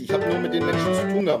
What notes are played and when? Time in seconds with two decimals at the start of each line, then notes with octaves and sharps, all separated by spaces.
0.09 G3
0.21 A3
0.31 B3
0.61 D3
0.73 E3
0.85 F#3
0.98 G3